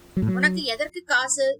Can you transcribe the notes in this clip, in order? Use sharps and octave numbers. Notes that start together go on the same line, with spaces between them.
F#3
A2
F#3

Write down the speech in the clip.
உனக்கு எதற்கு காசு?